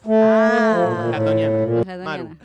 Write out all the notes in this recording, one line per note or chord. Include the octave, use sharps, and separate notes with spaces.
A3
A#3
A3
F3
A#2
A2
A#2
A2
A#2